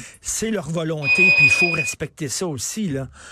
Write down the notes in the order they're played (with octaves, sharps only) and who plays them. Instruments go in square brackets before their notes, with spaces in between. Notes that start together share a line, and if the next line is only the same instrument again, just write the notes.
[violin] D#7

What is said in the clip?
C'est leur volonté, puis il faut respecter ça aussi là.